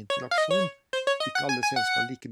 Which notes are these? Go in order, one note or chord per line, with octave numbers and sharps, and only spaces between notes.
C#5
F5
D#5
C#5
C5
C#5
D#5
F#5
G#5
G#5
F#5